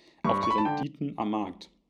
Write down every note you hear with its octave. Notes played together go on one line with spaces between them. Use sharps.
G2 C#6
C#6
B5
A5
D3 G5